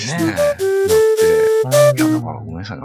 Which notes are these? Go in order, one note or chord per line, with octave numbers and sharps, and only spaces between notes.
E4
D5
G4
A4
A4
D5
D#4